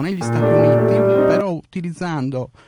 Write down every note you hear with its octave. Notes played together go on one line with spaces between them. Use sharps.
A#2
A3 D4 G4
A#2
A3 D4 G4
G3
C4 D#4